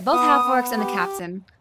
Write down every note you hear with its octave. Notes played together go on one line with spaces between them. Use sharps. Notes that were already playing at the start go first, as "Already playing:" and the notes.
B3 D#6
B3
G4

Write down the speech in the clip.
both half orcs and the captain.